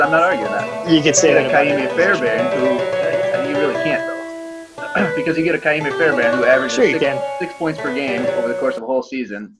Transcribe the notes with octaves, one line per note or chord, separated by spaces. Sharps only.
C#4
C#4
B3
A3
A3
B3
A3
A3
B3
G3
F#3
A3
F#3
G3
A3
B3
A3
E3
F#3
G3
A3
G3
F#3
F#3
E3
F#3
G3
F#3
F#3
G3
D4
E4
D4
B4
A4
G4
E4
C#4
D4
F#4
F#4
D4
C#4
A3
B3
G3
F#3
G3
F#3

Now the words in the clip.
I'm not arguing that. You could say You that get a about Kaimi. Fairbairn who uh, you really can't though, because you get a Kaimi Fairbairn who averages Sure, six, six points per game over the course of a whole season.